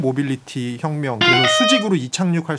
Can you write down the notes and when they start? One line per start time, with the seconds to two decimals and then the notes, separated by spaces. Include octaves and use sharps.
1.22 F4
1.33 F#5
1.45 D#5